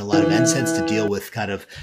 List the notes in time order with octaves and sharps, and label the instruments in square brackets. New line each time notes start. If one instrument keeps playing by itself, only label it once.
[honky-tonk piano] E3